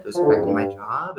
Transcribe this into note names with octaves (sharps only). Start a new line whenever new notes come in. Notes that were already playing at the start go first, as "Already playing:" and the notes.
F3
D3
G#2
F2
G2